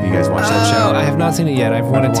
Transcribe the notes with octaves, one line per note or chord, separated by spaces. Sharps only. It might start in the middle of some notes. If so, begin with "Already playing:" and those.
Already playing: G#2 D#5
E3 G#3 C#4
G#2
E3 G#3 C#4
C#3 G5
E3 A#3 C#4
C#3 E5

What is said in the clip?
You guys watch that Oh, show? I have not seen it yet. I've wanted to.